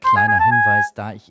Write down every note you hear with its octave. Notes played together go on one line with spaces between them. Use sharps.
C6
G#5
G#5
A5
G#5